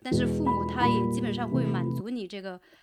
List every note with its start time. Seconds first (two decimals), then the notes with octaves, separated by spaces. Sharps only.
0.11 E2 B2 G#3
0.46 B5
0.81 A#2 G3 A#3 B5
1.51 C3 E3 A3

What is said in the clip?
但是父母他也基本上会满足你这个。